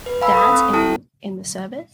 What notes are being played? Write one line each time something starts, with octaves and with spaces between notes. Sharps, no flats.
B4
F5 G#5 B5 E6
A4 D#6
C4
E4 A4 G5 A5